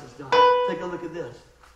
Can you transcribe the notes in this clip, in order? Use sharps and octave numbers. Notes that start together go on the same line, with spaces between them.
B4